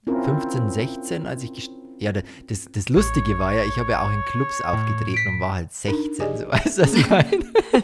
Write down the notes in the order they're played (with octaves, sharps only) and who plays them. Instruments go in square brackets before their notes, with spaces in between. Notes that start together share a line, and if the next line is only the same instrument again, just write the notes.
[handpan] C4 C#4 E4 F4 A#4
[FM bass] A1 [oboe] C#5
[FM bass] A2
[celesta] B6 D7
[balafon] D4 D#4 A#4
G4 G#4 D5 D#5 G#5
E5
C#4 G#4
A#3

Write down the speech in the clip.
15, 16, als ich gest ja, da- das, das Lustige war ja, ich habe ja auch in Clubs aufgetreten und war halt 16, so weißt du, was ich meine?